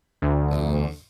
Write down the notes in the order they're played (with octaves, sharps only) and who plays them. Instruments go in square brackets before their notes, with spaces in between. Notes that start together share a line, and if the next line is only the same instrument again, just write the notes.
[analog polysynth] D2